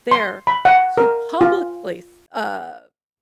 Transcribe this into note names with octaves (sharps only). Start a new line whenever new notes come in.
C6
B5
F#5
A#4
F4